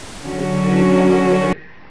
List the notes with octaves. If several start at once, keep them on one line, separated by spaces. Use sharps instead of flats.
D3 F#3 C#4 F#4